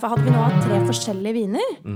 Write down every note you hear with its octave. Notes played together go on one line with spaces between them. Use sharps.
C#3
D#3
D3
F#3
A#2